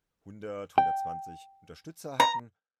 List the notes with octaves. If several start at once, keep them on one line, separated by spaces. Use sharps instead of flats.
G5
A#5